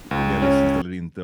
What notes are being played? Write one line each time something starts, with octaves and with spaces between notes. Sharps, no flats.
C#2
C#4